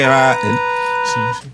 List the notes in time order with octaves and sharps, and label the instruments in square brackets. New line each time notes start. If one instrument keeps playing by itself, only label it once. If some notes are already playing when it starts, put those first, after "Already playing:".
[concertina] B4 A#5